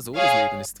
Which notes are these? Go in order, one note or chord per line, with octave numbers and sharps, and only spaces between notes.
G#4 C#5 F5